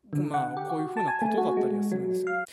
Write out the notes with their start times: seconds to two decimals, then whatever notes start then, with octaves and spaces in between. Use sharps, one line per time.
0.13 D3
0.34 F#5
0.57 G4
0.69 F#4
0.97 A5
1.08 G#5
1.22 A3
1.37 F#4
1.57 G#3
1.92 F#3
2.27 F5